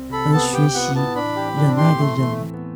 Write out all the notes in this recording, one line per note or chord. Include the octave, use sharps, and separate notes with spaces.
A4 B5
B3 A5
G4 G5
B3 F#5
B3 A5
D4 B5
G4
D4
G4 C6
A3
A3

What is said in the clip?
而学习忍耐的人，